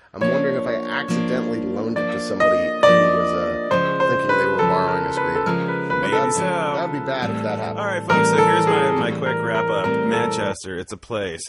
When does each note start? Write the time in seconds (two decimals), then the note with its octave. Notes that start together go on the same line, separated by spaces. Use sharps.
0.21 F3 A#3 D4 C#5
1.08 F3 A#3 D4
1.96 F3 A#3 D4 D5
2.40 D#5
2.83 F3 A#3 D4 D5
3.71 C#3 F3 G#3 C5
4.00 C5
4.29 B4
4.58 C#3 F3 G#3 A4
4.88 A#4
5.17 B4
5.35 A4
5.46 C#3 F3 G#3 A#4
5.68 B4
5.90 B4
6.12 A4
6.35 C#3 F3 G#3
7.22 A2 E3 G3 C4
8.09 A2 E3 G3 C4 A#4
8.38 A4
8.67 G#4
8.96 A2 E3 G3 C4
9.26 A#4
9.55 A#4
9.84 A2 E3 G3 C4 A#4
10.13 A4